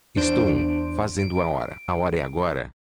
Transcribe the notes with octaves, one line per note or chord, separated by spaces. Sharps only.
E2 D4 C5 D7
D7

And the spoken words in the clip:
Estou um, fazendo a hora. A hora é agora.